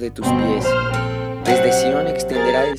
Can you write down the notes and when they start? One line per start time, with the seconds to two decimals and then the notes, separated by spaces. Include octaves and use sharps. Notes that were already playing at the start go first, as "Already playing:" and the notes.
0.22 G1 B2 C4
0.61 A#1 C5 F6
0.94 C4 A4
1.45 C3 F#3 C4 F#5
2.33 G#4 A#4 A6